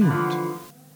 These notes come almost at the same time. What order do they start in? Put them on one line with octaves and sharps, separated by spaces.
D3 B3 E3 F3